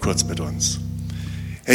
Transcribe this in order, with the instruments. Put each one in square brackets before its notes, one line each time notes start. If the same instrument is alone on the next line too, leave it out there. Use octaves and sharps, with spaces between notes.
[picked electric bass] C#2 G2 E3 A#3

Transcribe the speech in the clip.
kurz mit uns. Herr